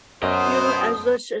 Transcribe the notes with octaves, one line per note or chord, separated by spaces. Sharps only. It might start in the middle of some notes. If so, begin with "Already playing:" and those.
F#2 B2 C5 D#5 D#6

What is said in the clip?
you know, as though